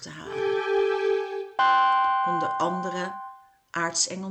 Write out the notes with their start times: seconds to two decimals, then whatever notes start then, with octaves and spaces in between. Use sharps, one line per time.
0.23 G4 A4 G5 G#5
1.59 G5 C6 F#6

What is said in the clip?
te halen. Onder andere aartsengel